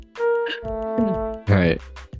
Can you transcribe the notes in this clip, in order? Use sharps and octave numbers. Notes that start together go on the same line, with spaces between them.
A#4
A3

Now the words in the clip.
と。はい。